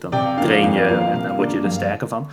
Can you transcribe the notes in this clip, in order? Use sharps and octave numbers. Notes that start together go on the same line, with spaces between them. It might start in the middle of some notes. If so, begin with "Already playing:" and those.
C3 D5 G5
F5
F3 A#3 D4 F5
F2 F5
D5
F3 A#3 F5
F5
C3 F5
G3 A#3 D4
G2 F5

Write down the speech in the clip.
Dan train je en dan word je er sterker van.